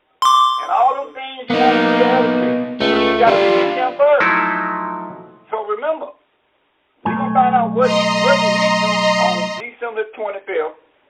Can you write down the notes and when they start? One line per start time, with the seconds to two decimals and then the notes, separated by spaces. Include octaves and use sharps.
0.22 C6 D6
1.50 A#3 B3 D#4
2.80 C#2 A3
3.27 G3 D4 F4
4.20 F3 F#3 A3 D#4 E4
7.05 B1 A3 G#5
7.80 D#5 A#5 C6